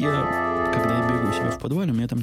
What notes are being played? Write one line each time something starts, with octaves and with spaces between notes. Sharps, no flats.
F2 G#4 A4 D5 E5